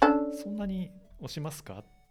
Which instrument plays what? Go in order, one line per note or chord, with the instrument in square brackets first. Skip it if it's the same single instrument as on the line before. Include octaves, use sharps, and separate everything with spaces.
[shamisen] C#4 D4 A4